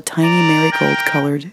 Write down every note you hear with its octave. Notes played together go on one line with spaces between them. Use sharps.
D5 A#5
A#4 G5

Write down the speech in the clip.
tiny marigold colored